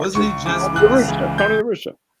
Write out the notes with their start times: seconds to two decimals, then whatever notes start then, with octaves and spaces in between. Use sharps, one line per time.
0.15 C#2 C#6
0.46 C#3 E3 D6
0.76 C#2 F#6
1.08 C#3 E3
1.38 G6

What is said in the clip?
Wasn't he just with the Russo, Tony La Russa?